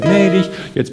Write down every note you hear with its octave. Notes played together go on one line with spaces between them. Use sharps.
E4 A#4 D#5 E5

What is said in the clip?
gnädig, jetzt